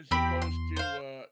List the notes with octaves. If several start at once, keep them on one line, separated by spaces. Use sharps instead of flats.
E2 C4 G4 B5
C6
C5 F5